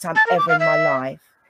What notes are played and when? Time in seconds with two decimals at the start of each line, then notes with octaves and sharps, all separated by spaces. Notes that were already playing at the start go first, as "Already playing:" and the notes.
0.16 A5
0.27 A#4
0.38 D6
0.49 F5
0.60 E5